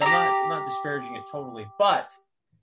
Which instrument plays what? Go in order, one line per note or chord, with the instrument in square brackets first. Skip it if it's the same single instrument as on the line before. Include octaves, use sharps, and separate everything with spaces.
[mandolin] G4 A#5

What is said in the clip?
I'm not not disparaging it totally, but